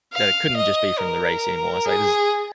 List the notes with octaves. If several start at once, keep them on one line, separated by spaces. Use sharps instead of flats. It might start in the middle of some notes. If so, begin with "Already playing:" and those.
F5
D#5
A#4
G#4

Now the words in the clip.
that it couldn't just be from the race anymore. I was like, this